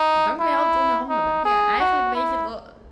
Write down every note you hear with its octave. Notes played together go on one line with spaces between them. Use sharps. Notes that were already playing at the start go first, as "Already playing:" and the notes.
Already playing: D#4
E4
D#4
G#4
F#4
E4